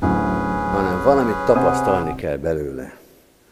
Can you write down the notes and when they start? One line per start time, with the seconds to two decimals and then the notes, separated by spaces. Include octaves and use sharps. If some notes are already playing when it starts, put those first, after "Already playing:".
0.02 A1 D2 F#3 C#4 G#4 B4
1.56 C3 C5 F#5 G#5 D#6